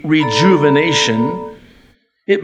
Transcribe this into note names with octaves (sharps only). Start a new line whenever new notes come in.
A4 D5 A#5 B5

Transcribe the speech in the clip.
rejuvenation, it